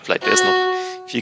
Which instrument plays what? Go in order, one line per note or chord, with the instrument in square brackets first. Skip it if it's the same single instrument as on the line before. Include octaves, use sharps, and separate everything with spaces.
[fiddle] F#4